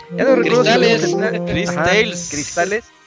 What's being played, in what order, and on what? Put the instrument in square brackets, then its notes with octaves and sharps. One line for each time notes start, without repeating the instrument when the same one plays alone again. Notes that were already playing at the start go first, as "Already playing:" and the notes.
Already playing: [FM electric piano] A#4
[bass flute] F3
[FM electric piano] C4
[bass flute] G3 [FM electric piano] D#4
[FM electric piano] F4
[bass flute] F3 [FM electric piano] G4
[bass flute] D#3 [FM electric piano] A#4
[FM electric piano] G4
[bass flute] F3 [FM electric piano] A#4
[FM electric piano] C5
[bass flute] D#3 [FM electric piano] A#4
[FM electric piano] F4
[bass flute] F3 [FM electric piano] G4
[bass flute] G3
[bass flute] F3 [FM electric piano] A#4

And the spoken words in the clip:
ya no recuerdo si lo vimos Cristales. en una Chris Ajá, Tales.